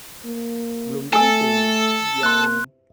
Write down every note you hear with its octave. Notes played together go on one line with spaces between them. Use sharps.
A#3
A3 A4 G#5 E6
A#3 C6 F#6